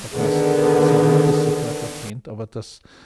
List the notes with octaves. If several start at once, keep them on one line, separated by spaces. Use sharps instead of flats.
D3 D#3 B3 G#4